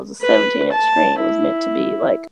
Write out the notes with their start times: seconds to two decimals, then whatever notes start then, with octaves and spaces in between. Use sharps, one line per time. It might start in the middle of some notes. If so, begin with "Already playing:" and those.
0.21 B4
0.72 A5
1.19 E4